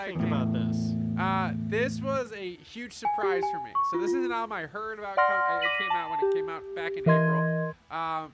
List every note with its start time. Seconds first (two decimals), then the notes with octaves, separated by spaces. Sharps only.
0.15 E2 A2
3.05 G#5
3.23 G4
3.43 G#5
3.75 C#6
3.94 F4
4.07 F4
5.17 D5 F#5 C6 F6 A#6
5.61 D6 A#6 B6 D#7 F#7
5.90 A5
6.22 G4
7.06 E3 A#4 D#5 C6 G#6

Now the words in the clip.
I think can. about this? Uh, this was a huge surprise for me. So this is an album I heard about. Come, it came out when it came out back in April. Um,